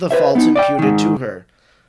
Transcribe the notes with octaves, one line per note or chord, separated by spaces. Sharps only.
B4 C5 E5
B3 D#4
D5 D#5 G5
G#2 D#3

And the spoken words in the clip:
the faults imputed to her.